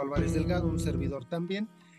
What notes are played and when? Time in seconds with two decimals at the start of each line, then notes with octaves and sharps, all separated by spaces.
0.16 A#1 F2 E3